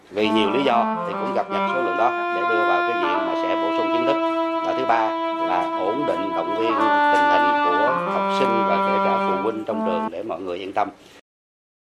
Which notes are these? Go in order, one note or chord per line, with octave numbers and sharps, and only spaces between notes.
A3
G3
A#3
A3
F3
G3
G3
F4
F4
D4
E4
E4
C#4
D4
D4
D4
F3
G3
A3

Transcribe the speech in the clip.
Vì nhiều lý do thì cũng cập nhật số lượng đó để đưa vào cái diện mà sẽ bổ sung kiến thức. Và thứ ba là ổn định động viên tình hình của học sinh và kể cả phụ huynh trong trường để mọi người yên tâm.